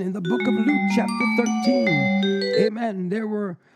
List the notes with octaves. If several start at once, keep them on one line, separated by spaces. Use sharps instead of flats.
F#4
G#3
G3
A#3
D6
A3
F#5
C#5
G3
G4
B4
A4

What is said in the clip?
In the book of Luke, chapter 13, amen, there were,